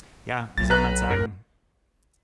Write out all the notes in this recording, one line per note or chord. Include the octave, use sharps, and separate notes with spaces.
B1 A6
B4 A#5 F#6
F#2 A#4